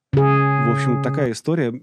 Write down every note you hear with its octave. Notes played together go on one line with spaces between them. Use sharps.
C#3 G#4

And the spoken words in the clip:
В общем, такая история.